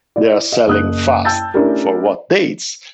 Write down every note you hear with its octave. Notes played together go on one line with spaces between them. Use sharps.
E4 D5
D#5
F#1 D#6 F#6
G5 A5 E6 G6 A6
A3 C#4 D4 E4 G4 A#4